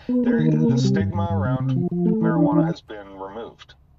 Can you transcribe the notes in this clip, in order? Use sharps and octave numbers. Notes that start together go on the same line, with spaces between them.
B3
A#3
D#3
A#3
C3
G3
G2
G2
G2
C3
C3
F3
F3
A3
E3
D4
E3